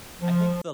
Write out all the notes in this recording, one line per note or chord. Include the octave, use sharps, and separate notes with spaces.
F3